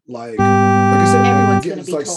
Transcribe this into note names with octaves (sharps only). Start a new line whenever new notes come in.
G#2 G3 B3 G4